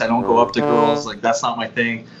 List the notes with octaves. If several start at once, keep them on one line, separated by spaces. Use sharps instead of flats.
G2
D3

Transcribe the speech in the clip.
I don't go up to girls. Like that's not my thing.